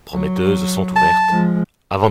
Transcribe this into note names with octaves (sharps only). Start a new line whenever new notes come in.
F#3
A5
F3 G#3